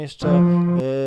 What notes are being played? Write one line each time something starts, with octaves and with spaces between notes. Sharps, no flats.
F3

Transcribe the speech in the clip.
jeszcze yy,